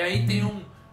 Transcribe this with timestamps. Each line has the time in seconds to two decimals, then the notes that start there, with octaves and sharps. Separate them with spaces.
0.14 A#2
0.28 G3